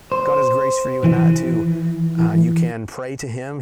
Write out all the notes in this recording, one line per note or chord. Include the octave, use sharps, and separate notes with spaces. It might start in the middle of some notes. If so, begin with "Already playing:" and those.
C5
E3